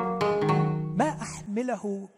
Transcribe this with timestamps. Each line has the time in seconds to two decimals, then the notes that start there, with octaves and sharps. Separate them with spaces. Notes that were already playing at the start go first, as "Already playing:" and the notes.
Already playing: F#3 A#3
0.21 G#3
0.41 D#3
0.49 F#3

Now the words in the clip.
ما أحمله